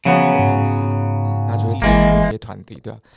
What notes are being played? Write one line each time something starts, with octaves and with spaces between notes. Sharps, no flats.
C#3 F3 F#3 B3
G#2
G#1 E3 G#3 A#3